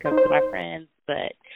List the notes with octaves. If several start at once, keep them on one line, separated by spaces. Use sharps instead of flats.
C5
D#4
C5